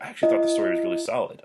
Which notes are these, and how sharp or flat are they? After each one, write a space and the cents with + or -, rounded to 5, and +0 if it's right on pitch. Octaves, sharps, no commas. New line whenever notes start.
E4 +45 D#5 +5